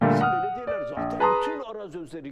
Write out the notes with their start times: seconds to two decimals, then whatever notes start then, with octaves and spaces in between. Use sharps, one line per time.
0.01 A#2 D3 G3 A3 A#3
0.21 F#5 D#6 F6
0.67 D5
0.97 A#1
1.19 G#4 B4 A5 A#5 C6 D#6